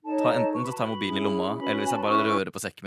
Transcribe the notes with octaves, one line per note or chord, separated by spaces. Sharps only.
D#4 A4 C#5 A5
F#4 B4 C#6
B5
A5
B5
C#4 E4 G#4
C#4 F#4 B4 B5
G#5
A5
B5
C#4 E4 B4 C#6